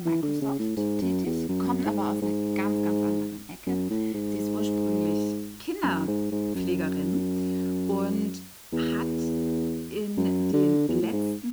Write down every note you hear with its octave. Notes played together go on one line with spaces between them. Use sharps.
E3
D3
C#3
A2
G#2
F#2
E2
F#2
G#2
G#2
F#2
A2
G#2
F#2
G#2
G#2
F#2
E2
F#2
D3
E2
A2
G#2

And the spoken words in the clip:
Microsoft tätig, kommt mhm. aber aus einer ganz, ganz anderen Ecke. Sie ist ursprünglich Kinderpflegerin und hat in den letzten